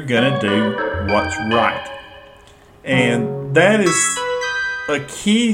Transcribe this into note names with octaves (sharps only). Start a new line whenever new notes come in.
G3 B3 C#5 C#6
G4 B4 D5 B5
D#4 A4 C5 C#5
F2
D#4 G5 G6
C#5 D5 G#5 B5 C6
C#3 F#3
C#6 E6 G#6 B6
B4 B5
D#6 G6 B6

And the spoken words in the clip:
going to do what's right. And that is a key